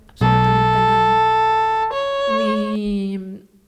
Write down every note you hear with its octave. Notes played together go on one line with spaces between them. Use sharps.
B1 A4
C#5